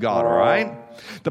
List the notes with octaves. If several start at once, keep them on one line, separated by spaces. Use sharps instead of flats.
A#2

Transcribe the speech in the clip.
God, all right? The